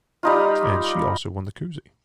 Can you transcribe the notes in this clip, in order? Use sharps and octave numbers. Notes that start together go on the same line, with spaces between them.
G3 D#4 F4